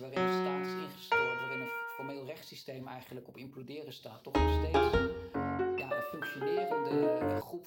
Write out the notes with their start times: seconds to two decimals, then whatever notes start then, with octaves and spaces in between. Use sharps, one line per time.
0.16 F#3
1.12 A#4
4.35 F1 D#2 D#4 G#4
4.74 F4 G4 G#4
4.93 F2 C4 A#4
5.34 F#1
5.59 F#4
5.78 E7
5.91 D5
6.22 G6
6.41 G#4
6.57 F5
6.71 A#4
6.91 D3
7.03 D#4
7.21 G1